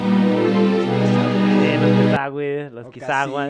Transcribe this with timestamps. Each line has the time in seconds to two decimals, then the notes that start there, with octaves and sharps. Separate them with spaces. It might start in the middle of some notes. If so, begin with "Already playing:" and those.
Already playing: A#2 G3 B3 D#4
0.30 G3 C4 F4 A4
0.81 B2 G3 B3 D#4 G#4